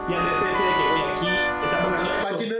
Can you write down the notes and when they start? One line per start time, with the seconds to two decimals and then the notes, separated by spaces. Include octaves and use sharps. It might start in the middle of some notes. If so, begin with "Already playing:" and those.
Already playing: G#3 D4 F#4
0.16 D#6
0.52 B5
1.25 B3 D4 F4 D5
1.61 D5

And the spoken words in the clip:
Y Andrés te decía de que, güey, aquí está Monté pasando la esto.